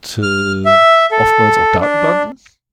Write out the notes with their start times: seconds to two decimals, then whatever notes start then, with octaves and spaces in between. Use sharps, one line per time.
0.22 F6
0.65 E5
1.11 A4
1.81 D4